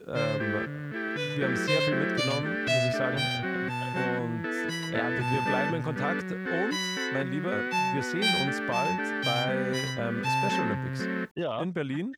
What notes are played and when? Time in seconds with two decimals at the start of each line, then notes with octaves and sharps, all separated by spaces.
0.15 D3 C5
0.40 A3 E4 G4
0.66 D3
0.91 A3 E4 G4
1.16 D3 B4
1.41 F#3 A3 E4 G4
1.67 D3 C5
1.92 F#3 A3 E4 G4
2.17 B2 D5
2.43 A3 D4 G4
2.67 B2 E5
2.93 A3 D4 G4
3.17 B2 G5
3.43 F#3 C4 F#4
3.68 B2 A5
3.94 F#3 C4 F#4
4.19 E3
4.44 B3 E4 A4
4.69 E3 B5
4.95 B3 E4 A4
5.19 B2 A5
5.45 G3 B3 D4 A4
5.70 B2
5.96 G3 B3 D4 A4
6.20 F#3
6.45 C4 F#4 A4
6.71 F#3 B5
6.96 C4 F#4 A4
7.21 F#3
7.47 B3 F#4
7.71 F#3 A5
7.97 B3 F#4
8.22 F#3 G5
8.47 A3 D4 G4
8.72 F#3 A5
8.98 A3 D4 G4
9.23 C3 G5
9.48 G3 B3
9.74 C3 B5
9.98 G3 B3
10.24 C3 A5
10.49 F#3 A3 C4
10.74 C3
10.99 F#3 A3 C4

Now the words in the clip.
Ähm, wir haben sehr viel mitgenommen, muss ich sagen. Und ja, Ja, wir bleiben in Kontakt. Und, mein Lieber, wir sehen uns bald bei ähm, Special Olympics Ja, in Berlin.